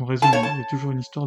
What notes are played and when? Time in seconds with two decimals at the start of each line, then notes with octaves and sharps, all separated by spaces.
0.22 A5
0.33 C#5
0.43 A5